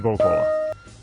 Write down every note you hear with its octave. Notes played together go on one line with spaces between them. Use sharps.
D#5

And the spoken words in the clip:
gol kola.